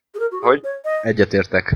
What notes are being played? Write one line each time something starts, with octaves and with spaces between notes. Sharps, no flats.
G#4
A#4
F#4
G#4
C#5
D#5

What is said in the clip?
Hogy? Egyetértek.